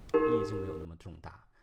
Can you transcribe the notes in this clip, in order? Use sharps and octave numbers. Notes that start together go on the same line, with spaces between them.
D#4 G4 A#4